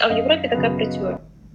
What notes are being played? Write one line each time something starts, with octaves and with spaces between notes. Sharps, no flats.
E5
F#2 D#5 F5
C#3 F#3 B3